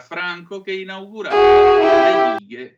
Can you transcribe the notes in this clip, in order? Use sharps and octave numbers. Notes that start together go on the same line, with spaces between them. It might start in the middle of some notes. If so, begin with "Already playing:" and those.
F#4 G#4
E4 G4